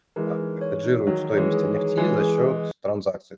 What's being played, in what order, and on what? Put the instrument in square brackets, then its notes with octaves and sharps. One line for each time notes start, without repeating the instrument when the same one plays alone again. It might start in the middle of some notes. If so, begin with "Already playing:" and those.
[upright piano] E3 G#3 [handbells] A#4
[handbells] D#4
C#5
D#4
[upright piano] D#3 F#3 [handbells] D#4
[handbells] C#5
[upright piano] E3 G#3
[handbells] G#4
C#5
[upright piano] E3 G#3 [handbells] G#5
[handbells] G#4
D#5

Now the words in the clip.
а, хеджирует стоимость NFT за счет транзакций.